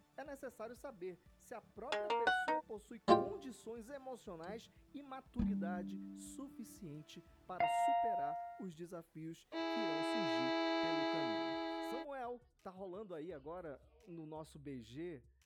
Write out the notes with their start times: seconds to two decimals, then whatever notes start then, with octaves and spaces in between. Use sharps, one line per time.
1.92 G#3
2.10 A#3
2.27 F#5
2.48 D#4
3.08 G3 G#3 F4 G4 G5
5.39 G3 D4
7.60 F5 A#5
9.54 E4 G#4